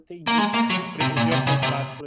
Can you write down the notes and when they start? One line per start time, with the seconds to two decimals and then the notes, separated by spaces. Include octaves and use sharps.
0.27 A#3
0.38 G#3
0.54 A#3
0.70 F#3
1.00 C3
1.17 A#2
1.32 C3
1.47 C#3
1.63 C3